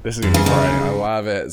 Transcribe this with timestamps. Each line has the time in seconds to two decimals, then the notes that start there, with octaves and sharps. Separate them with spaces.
0.22 F#2
0.34 C#3
0.46 C#3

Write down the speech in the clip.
This is gonna be fun. All right, I love it.